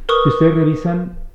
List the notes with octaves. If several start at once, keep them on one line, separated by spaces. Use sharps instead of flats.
A#4 B4 C#6 D#6